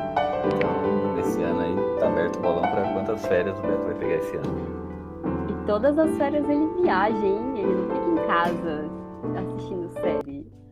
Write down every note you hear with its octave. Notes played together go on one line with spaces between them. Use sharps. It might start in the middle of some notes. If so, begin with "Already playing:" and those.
Already playing: G2 D3 F#3 A3 E5 G5
D5 F#5
C5
G2 D3 F#3 A3 G4 B4
A4 C5
G4 B4
A4
A4
A2 F#3 B3 D4 G4
B4
A4
G4 B4
D5
A2 F#3 B3 D4 A4 C5
E5 G5
F#5 A5
A2 G3 D4 E5 G5
C5 E5
A2 G3 D4 B4 D5
G4 B4
E2 D3 F#3 C4
E2 D3 F#3 C4
A2 G3 D4 G4
A4
A2 G3 D4 G4
A4
A4
A2 F#3 C4 G4 B4
A4 C5
B4 D5
A2 F#3 C4
B2 A3 D4
D5
A3 D4 A4 C5